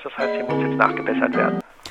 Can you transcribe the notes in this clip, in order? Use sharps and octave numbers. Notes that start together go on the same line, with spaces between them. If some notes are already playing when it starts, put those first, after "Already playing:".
A#3 G#4 D5 D#5 B5
D3 C4 E4 G#4 G#5
C4
E4 F4 A4 F5
B3 C4
F3 G3 A#3 G4 A4 D5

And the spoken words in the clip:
Das heißt, hier muss jetzt nachgebessert werden.